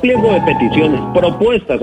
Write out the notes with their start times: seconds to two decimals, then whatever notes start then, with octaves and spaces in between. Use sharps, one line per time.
0.14 C2 C3 E3 G3 A5
0.29 G#5
0.42 A5
0.56 G#5
0.71 C#2 B2 G#3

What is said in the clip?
pliego de peticiones, propuestas